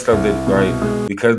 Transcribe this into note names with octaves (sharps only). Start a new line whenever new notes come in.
C2
B2
G#3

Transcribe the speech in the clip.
stuff that like because